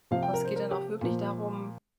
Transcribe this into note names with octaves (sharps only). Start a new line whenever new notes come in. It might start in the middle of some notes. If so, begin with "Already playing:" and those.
C3 F3 F5
G5
A#4
C5
A#4
G4
A#2 F3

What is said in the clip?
Und es geht dann auch wirklich darum,